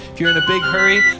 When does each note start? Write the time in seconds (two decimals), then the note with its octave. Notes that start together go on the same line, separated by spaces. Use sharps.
0.25 F#6
0.46 C6
0.62 F6
0.77 B6
0.94 B6